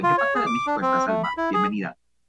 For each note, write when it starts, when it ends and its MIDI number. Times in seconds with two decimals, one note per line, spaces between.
0.03 0.16 65
0.18 0.34 73
0.35 0.46 68
0.46 0.66 86
0.67 0.76 62
0.82 1.05 60
1.07 1.22 57
1.23 1.33 83
1.37 1.50 64
1.54 1.67 68